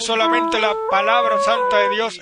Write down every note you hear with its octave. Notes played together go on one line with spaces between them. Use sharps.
E4
A4
C#5
B4